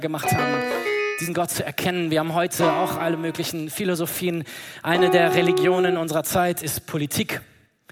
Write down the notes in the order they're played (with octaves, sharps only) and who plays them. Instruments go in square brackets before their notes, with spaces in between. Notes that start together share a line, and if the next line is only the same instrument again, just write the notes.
[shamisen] F#3 G4 F#5 [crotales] B6 D#7
[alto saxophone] B3 [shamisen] B4 C#5 D#5 [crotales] D#6 A6
[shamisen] D#3
F4 A#4 C#5
[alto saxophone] G#4 [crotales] C#7
[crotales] D#7
[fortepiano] D#4 F#4 D5 F5 B5 D6
[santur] F#4 G#5 D#6